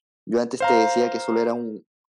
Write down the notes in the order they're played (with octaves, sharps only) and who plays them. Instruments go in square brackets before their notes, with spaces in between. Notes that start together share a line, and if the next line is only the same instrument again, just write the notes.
[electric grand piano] C5 F5 A#5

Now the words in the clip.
Yo antes te decía que solo era un,